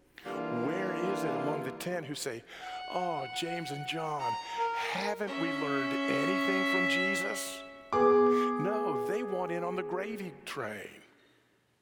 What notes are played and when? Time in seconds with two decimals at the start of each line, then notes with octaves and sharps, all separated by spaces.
0.25 D3 E3 G3 A#3 F4
2.60 F#5
4.20 A#5
4.58 A#4
5.27 C#4 E5
7.93 B3 G#4 D6